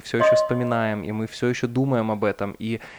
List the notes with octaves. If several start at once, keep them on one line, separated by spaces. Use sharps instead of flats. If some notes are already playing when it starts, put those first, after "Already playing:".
C#5 D#5 C6 D#6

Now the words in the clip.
все еще вспоминаем, и мы все еще думаем об этом, и